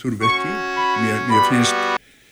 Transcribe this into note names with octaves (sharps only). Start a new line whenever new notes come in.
C#4 F#4 C#6
B5
G3 B3 F#4 B5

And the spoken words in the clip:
þurfi ekki. Mér, mér finnst,